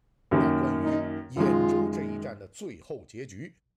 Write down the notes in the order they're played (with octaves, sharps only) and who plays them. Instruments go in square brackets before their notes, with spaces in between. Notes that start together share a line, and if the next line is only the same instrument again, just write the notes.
[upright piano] F#2 D#3 A#3
[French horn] D#4
[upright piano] F#2 D#3 G#3 [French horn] F4